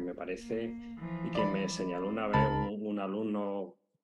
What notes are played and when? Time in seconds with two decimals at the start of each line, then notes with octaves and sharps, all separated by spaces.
0.39 A#3
0.98 E3 F3
1.35 D5 B5
2.00 C4
2.33 C#2 A#4 A5 B5